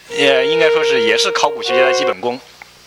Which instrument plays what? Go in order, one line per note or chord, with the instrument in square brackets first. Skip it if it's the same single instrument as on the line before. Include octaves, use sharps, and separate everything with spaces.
[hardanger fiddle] A#4
F#4 C5